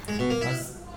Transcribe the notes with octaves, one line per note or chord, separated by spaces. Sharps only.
G#3
B2
A#3
E4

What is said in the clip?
אז